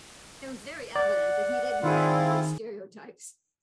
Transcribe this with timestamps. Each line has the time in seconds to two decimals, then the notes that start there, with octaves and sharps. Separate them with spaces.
0.96 D5 F#5
1.83 D#3 C4 E4 F4 G#4